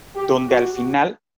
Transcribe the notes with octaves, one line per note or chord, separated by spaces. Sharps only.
G4
F#4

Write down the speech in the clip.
donde al final,